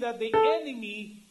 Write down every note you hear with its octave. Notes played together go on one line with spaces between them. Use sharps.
A4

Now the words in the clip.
that the enemy